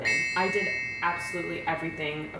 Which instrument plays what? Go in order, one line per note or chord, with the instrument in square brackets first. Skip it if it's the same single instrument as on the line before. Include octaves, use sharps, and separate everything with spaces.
[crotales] A#6 C7 C#7 E7